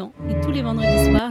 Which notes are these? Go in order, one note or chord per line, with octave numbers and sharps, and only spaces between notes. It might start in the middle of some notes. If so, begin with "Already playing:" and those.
E2 D3
C#2 C#3 E3 E5